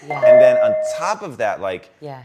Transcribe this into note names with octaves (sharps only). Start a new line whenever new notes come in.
F#5
C#6
D#5
E5
F#5